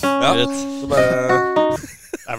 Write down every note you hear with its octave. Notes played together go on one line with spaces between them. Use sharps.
C#4
D#5
F#4
D#4